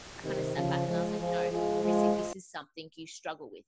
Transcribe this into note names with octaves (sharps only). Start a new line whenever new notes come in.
C3 D#3
C#3 F3
F3 G#3
F3 G#3
F3 G#3
F3 G#3